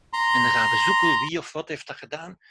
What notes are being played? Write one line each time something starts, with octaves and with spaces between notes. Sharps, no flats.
A#5 C6